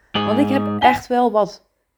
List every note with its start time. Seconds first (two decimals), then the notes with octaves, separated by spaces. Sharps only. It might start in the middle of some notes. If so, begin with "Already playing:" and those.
0.15 G#2 G#4 F#7
0.82 G#5 B6 G7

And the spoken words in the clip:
Want ik heb echt wel wat